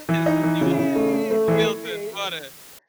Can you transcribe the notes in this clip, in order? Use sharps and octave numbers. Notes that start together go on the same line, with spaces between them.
E3
D#4
E3
C#3
C#3
A3
A3
A3
E3